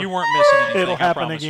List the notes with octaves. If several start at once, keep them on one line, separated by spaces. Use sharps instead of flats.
A#5
B5
D5
C#5